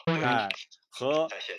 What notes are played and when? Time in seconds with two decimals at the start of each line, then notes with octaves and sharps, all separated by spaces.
0.07 E3
0.16 D#3
0.24 C3